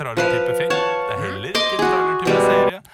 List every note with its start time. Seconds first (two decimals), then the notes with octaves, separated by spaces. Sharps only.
0.17 F3 B4 F5
0.70 C#5 F5 F#5 A5
1.55 D#5 C6 D6
1.79 F#4 G#4
2.25 B2 G3 G#3